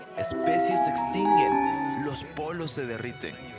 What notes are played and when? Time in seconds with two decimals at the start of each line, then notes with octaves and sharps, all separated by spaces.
0.17 E5
0.30 C4 E4 G4
0.44 F5
0.71 B3 G#5
0.98 A#5
1.11 D#4 G4
1.25 G#5
1.52 C#4 A5